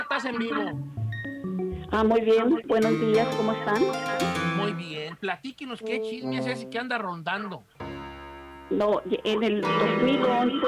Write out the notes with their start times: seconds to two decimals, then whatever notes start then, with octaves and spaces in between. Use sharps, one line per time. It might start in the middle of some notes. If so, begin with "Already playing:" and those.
0.10 A#5
0.34 A#3
0.50 D4
0.73 C#3
0.97 A2
1.12 A#6
1.25 C#4
1.44 F#3
1.59 F#4
1.72 D#2
2.82 D#3
3.14 C4
3.32 A4
3.75 C4
3.93 F5
4.06 C4
4.20 F2
4.35 E3
5.81 A3
6.22 C3
7.80 C#2
9.63 E3 G3 A#3 B4 A#5 D#7